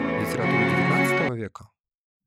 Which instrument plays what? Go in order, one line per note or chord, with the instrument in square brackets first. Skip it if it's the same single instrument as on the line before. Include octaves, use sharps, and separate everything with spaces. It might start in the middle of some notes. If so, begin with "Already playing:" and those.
Already playing: [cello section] E2 C3 E3 A3 C#4
C#3 F3 A#3 C#4 F#4
F#3 A#3 C#4